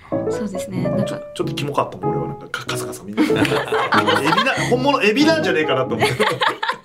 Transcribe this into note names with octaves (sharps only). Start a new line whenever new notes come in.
A1 A2 E3 C#5
A4
B4
C#5
E1 E2 C#3
D5
C#5
D5
D2 C#3 E3
D2 C#3 E3 G#4
B1 B2
C#2 C#3 E3 A4
A4
A4
A1 G#2 E3 G#4
C#2 C#3 E3
G#1 G#2 E3 G#4
F#4
G#4
A2 E3